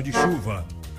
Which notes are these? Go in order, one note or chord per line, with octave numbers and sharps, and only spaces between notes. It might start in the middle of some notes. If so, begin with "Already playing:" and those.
D3 F#3 A#3